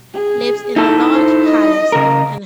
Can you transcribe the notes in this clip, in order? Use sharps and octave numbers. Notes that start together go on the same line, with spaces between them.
G#4
D#4 E4 A4
C5
D#5
C#3 A#4